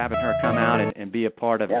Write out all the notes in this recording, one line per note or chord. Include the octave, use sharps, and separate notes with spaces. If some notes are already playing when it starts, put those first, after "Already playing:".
Already playing: E2 C#3 E3
E5
A2 E3 C#5
D#5
C#5
A4